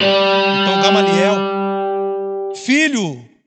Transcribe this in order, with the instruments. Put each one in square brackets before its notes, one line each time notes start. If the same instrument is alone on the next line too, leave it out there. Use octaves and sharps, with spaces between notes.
[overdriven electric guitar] G4 D5